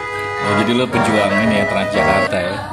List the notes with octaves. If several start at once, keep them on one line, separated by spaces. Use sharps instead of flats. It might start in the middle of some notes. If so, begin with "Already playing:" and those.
Already playing: G#4 B4
C#3 G#3 C#4
E2 D#3 G3 A#3 A#4 C#5
B4 D#5
E5
B4 D#5
C#5 E5
E2 C#3 E3 D#5
E5
B4 D#5
D#5
D#2 D#3 A#3 C#5 E5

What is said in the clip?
Oh jadi lo pejuang ini ya Transjakarta ya.